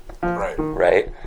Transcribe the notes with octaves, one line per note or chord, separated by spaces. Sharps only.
F3
D#3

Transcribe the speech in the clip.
Right. right?